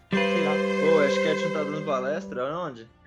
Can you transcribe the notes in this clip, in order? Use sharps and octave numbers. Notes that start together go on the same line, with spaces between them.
G3 B4 C5